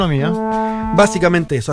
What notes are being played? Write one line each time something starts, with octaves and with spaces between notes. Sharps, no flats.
A3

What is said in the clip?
economía. Básicamente eso.